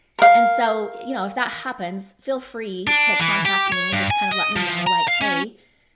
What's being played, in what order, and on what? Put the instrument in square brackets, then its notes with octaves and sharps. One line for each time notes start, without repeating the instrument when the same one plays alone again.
[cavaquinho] A#4 F5
[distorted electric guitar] D4
E3
G4
C#5
G2
G#5
D#5
F3
A#5
F5
C#4